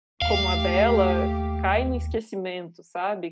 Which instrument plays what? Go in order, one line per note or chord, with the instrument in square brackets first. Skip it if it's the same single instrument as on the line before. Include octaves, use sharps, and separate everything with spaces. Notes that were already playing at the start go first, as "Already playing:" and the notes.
[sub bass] D#2 [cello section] A3 G4 [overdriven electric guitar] F5